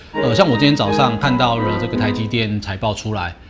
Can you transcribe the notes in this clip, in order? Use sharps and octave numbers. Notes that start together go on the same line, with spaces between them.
D#3 G#3 C#4 A#5
G#3 D#4 A#5
D#3 G#3 D#4 G#5
F#3 C#4 B5
F3 B3 D#4 B5
G#3 B3 D#4